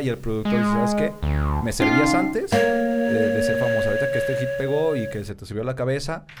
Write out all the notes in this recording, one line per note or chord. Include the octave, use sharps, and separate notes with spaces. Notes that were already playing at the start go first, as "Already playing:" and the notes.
G#3
D2
C#4 D#4 F4 C7
A#3 C#5